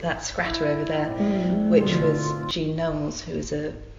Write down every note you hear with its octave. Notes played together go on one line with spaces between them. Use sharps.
E4 B5
A#1 C3 G3
B2 D3 A3 F4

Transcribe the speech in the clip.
that scratter over there, Mm. which was Jean Nowell, who was a